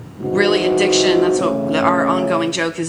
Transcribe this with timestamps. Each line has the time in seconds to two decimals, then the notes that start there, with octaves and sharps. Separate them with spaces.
0.21 E3 G#3 C4 D#4 F#4
1.37 C#3 E3 A3 C#4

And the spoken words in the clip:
really addiction. That's what the, our ongoing joke is.